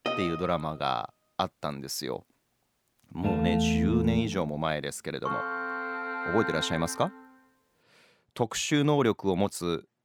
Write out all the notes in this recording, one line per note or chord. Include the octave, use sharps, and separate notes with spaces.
D#5
E2 A3 F5 A5
C4 A4 F5 C#6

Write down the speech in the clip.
っていうドラマがあったんですよ。もうね10年以上も前ですけれども。覚えてらっしゃいますか？特殊能力を持つ